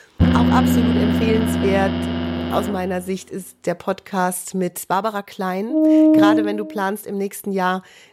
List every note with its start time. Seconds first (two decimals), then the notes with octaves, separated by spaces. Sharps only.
0.20 F2 F3 A#3 B3
5.71 D#4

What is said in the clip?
Auch absolut empfehlenswert aus meiner Sicht ist der Podcast mit Barbara Klein. Gerade wenn du planst, im nächsten Jahr